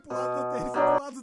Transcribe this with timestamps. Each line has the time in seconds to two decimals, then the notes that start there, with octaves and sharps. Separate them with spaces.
0.10 B2
0.74 B2 F#3 D4